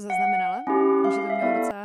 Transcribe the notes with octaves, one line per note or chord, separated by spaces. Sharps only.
F#5
C#4 E4 G4
F5
F5
E5
B3 E4 A4 D5